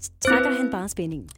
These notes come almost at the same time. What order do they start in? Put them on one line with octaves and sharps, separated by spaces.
C5 C4 E4 B4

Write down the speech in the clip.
trækker han bare spændingen?